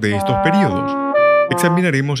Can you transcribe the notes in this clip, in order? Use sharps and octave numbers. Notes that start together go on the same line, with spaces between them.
G3
C#4
D5
F3